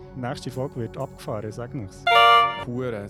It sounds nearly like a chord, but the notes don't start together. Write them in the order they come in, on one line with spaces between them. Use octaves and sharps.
F5 A#4 D5